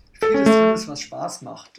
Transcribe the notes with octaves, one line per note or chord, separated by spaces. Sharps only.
A4
C#4
A3